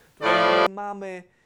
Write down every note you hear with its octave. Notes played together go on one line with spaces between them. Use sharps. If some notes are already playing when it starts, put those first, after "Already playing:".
A2 F3 D5